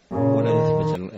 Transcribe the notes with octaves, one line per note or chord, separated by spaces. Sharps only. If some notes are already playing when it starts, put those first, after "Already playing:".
A#2 C#3
D#3